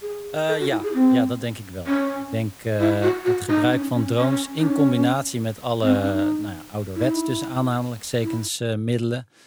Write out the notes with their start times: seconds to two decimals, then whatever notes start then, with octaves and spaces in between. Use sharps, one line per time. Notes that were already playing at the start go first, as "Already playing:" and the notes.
0.02 G#4
0.48 A4
0.60 F#4
0.71 E4
0.83 G#4
0.94 C4
1.87 C#4
2.80 E4
3.03 F#4
3.25 F#4
3.49 D#4
3.72 C#4
3.95 C#4
4.19 C#4
4.58 D#4
4.64 C#4
5.82 C4
5.93 C#4
6.03 D#4
6.96 E4
7.03 D#4
7.10 E4
8.23 E4